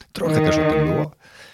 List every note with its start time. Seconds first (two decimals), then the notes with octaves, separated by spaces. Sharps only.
0.24 D#3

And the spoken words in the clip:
Trochę też o tym było.